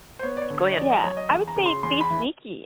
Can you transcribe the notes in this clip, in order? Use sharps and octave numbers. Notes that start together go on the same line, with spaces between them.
C5
B3 C#5
D5
C#5
D3
C#5
D#5
F2 D5
D#5
F#3 C#5
D#5
E2
A#5
C#3
C6
E2 C6
B5
E3